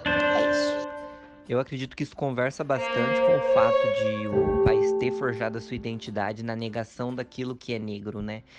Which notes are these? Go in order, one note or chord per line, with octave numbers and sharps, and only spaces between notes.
D4 C5
A#3 C5
C#5
A3 G4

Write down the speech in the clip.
É isso. Eu acredito que isso conversa bastante com o fato de o país ter forjado a sua identidade na negação daquilo que é negro, né?